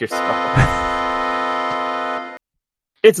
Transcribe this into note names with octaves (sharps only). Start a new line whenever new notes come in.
C4 F4 A4 B4 D#5 F5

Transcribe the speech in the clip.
yourself. it's